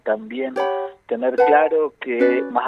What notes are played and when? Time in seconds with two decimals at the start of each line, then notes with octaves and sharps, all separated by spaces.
0.56 G4 C#5 F#5 B5
1.38 B4 F#5 A5
2.20 C#4 F#4 B4 D5